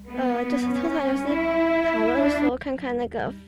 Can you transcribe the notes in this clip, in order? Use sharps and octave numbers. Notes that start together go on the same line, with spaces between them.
B3
C#4
E4
D4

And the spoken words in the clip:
呃，就是通常就是讨论说，看看那个